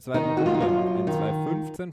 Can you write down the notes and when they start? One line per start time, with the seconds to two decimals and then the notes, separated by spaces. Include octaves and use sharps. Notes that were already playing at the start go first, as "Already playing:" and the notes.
0.14 D#3 D#4
0.37 F#4
0.46 F4
0.54 D#4
0.60 F#2 F4
1.07 D#3